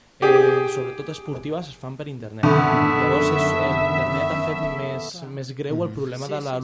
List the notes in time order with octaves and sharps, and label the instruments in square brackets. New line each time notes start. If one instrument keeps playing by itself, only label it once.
[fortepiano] G4 G#4
[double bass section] F#2 D#3 [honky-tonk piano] D3 [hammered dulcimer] A3 B3 A4 [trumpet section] E5